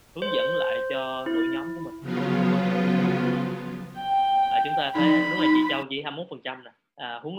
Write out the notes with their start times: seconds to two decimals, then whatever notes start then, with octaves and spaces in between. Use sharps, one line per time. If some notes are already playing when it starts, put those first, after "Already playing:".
0.22 C5
1.26 E4
2.00 C#3 F3 F#3 B3 F4
3.97 G5
4.95 F3 D#4 B5
5.39 D#4